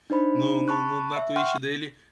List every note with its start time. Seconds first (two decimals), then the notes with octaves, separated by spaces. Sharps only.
0.10 D4 D#4 C5 B5
0.68 A5 B5 C#6 F#6
1.16 E5
1.36 F#5 G5 C6 C#6 F6